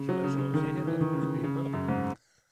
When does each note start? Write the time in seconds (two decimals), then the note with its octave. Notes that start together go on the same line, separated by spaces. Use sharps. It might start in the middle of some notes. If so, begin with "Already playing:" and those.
Already playing: C#3
0.09 F#3
0.23 C#3
0.38 C#3
0.54 D#3
0.87 E3
1.01 D#3
1.13 C#3
1.44 C#3
1.73 F#2
1.88 G#2